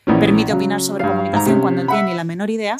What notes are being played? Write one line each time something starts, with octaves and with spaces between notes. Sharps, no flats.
A#1 E3 C#4
C#3 F#3
G2 F5
G#2 A#5
C3 C#4
E5 F#5 B5